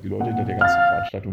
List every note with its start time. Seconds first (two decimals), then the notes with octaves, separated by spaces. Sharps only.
0.20 A#2 F#5
0.61 F5 F6 A6